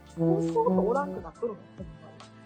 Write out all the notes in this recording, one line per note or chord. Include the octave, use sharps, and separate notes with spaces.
E3
F#3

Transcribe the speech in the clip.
こそうとおらんくなっとるもん、ほんまに。